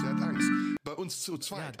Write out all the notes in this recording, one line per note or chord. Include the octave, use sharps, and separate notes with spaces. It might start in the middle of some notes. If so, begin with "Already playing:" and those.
Already playing: D3 F#3 A3 D4 E6
G3 B3 D4 F#6
E6